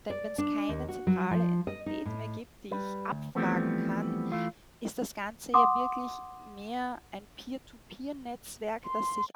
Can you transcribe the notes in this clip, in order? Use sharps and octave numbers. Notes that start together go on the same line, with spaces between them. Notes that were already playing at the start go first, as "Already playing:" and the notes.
D5
D4
D#2
F#4
F#3
F3
D#5
D#4
A2
G3 B4
D2
E3 F3 G3 A3 B3 C4
E3 A3 F4
F#5 C6 D6 D#6
C6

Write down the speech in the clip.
Denn wenn es keine zentrale Entität mehr gibt, die ich abfragen kann, ist das Ganze ja wirklich mehr ein Peer-to-Peer-Netzwerk, das sich